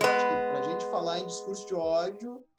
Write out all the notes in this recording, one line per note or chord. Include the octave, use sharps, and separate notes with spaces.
G#3 B3